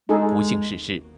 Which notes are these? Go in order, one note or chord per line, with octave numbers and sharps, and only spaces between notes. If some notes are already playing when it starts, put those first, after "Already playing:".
G#3 D#4 G#4 A4